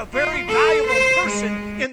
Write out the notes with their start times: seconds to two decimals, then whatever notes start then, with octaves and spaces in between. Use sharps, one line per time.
0.13 F4
0.48 A4
0.87 C5
1.26 G#3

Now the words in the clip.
a very valuable person in